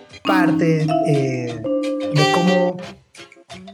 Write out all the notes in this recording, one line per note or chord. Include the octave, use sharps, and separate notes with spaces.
C#4 D#4
E4 E5 F5
D4 C5
G4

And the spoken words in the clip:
parte eh, de cómo